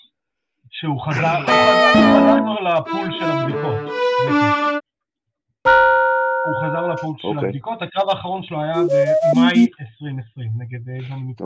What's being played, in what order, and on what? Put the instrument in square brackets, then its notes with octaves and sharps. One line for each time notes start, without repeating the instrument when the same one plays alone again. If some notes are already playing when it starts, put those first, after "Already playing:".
[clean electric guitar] B3 A4 [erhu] D#5
[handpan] A3 E4 [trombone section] C#4
[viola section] E4
E4
D3
B4
D4
[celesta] C5 A#5 F6 F#6
[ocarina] F4
C#5
D#5
E5
B3
A#3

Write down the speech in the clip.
שהוא חזר, הוא חזר, הוא חזר כבר לפול של הבדיקות, זה כן. הוא חזר לפול של אוקיי. הבדיקות, הקרב האחרון שלו היה במאי 2020 נגד אה, ג'ון מיטר.